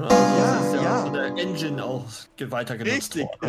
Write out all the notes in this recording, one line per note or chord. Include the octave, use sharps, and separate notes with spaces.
G2 G#3 B3 F4 F5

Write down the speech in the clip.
Also ja, es ist ja, ja. von der Engine auch weiter genutzt Richtig, worden.